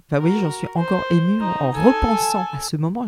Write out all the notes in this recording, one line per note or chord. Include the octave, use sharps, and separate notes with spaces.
F#4 A#4
C5
D#4 A#5
A4 G#5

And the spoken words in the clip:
Enfin, oui, j'en suis encore émue en repensant à ce moment.